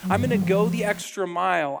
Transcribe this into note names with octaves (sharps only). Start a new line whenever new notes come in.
F#3
G2
D#3
G3
F3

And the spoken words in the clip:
I'm going to go the extra mile.